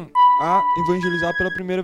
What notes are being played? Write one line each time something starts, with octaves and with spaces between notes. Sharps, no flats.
B5
G#6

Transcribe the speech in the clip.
a evangelizar pela primeira